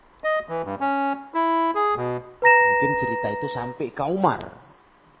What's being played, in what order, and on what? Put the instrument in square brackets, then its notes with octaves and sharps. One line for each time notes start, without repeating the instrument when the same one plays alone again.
[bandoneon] D#5
E3
G2
C#4
E4
G#4
B2
[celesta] B4 A#5 A#6 E7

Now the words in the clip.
Mungkin cerita itu sampai ke Umar.